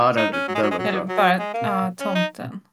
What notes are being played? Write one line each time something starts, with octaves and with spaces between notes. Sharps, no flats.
D#4
C#4
F#3
G#3
F#3
G#3
F#3
F#3
G#3
A#3
C#4
D#4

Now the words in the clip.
Ja, det hade, det hade varit Eller bra. bara ja, tomten.